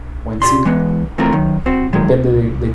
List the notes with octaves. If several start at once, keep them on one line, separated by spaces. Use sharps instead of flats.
F4 G4 D5 C6
E3 G#3 B3
E3 A3 C4 F4 A#4
F#2 D#3
C4 F#4 C5
D#3 F3 F#3 G#3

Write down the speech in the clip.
o en cinco. Depende de,